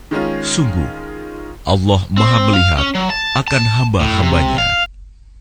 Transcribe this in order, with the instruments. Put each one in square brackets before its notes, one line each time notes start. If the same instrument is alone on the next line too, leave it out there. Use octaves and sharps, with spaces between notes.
[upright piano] D#3 G#3 C#4 F4
[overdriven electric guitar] C4
F5
C#4
F#3
A5
A5
A2
C3
F5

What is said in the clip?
Sungguh, Allah maha melihat akan hamba-hambanya.